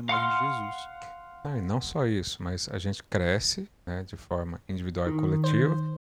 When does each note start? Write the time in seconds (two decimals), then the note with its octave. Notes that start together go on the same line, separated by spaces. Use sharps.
0.09 F5 F#5 C6 F6
5.07 D#3
5.44 C5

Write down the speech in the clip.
imagem de Jesus. Não, e não só isso, mas a gente cresce né, de forma individual e coletiva,